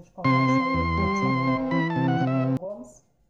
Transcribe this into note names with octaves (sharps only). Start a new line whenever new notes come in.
C3 C6
C4
E2
G3
C3
C4
E3 B5
A5
C3
F#5
C3
E5